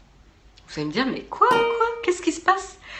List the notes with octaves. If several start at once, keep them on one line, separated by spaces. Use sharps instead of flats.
A#4 D#5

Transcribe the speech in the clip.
Vous allez me dire, mais quoi, quoi, qu'est-ce qui se passe?